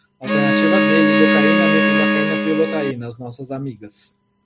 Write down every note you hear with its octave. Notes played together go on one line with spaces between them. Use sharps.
G#3 D#4 C#5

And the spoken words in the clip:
Alternativa D, lidocaína, mepivacaína, prilocaína, as nossas amigas.